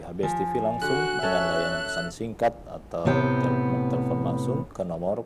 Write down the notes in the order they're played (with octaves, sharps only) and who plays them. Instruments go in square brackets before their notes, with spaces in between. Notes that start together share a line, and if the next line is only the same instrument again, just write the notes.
[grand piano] F3 [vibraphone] G#5
[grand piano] D3 [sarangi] F#4 [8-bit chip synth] F#6
[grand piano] C#4 A4 C#5 [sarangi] E5
[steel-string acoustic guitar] A2 C3 B3 G5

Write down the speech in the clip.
IHBS TV langsung dengan layanan pesan singkat atau tel telepon langsung ke nomor